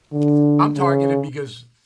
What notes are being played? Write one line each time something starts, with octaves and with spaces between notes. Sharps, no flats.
D3
C#3